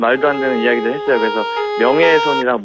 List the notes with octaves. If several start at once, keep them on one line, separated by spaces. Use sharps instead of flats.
G#4
A#4
G#4
A#4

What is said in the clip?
말도 안 되는 이야기를 했어요. 그래서 명예훼손이랑